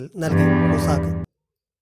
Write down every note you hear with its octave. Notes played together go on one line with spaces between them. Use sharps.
E2 G2